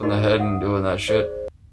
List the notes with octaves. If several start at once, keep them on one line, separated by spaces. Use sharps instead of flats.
D#4 F#4 G4 A#4 D5 D#5
E5 F#5 D#6
G#4 C5 D5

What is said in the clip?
in the head and doing that shit.